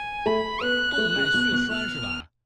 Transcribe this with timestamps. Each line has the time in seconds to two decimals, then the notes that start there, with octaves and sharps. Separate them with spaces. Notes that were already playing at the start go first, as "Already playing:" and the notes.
Already playing: G#5
0.26 A3 B5
0.61 B3 F#6
0.98 A3
1.16 C#3
1.34 B2
1.52 B2
1.70 B2 F6